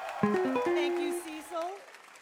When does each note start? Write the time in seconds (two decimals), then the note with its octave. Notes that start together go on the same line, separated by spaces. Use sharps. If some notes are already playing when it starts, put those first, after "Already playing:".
0.23 G#3
0.34 F#4
0.45 C4
0.56 B4
0.66 F4